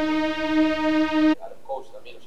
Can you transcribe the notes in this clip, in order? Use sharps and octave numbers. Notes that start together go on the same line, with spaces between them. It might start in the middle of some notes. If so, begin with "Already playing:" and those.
Already playing: D#4